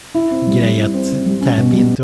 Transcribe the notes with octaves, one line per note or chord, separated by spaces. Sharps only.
E4
C4
G3
G3
E4
C4
C4
G3
C#4
B2
G3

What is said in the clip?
grej att tap into.